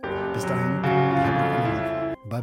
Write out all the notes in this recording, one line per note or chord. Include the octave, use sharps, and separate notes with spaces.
F#1 G4
F#3
C#3 F#4
F4
F2
E4